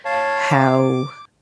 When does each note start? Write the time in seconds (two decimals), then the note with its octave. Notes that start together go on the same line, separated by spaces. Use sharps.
0.05 C#5 F5 A5
0.50 D6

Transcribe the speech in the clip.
how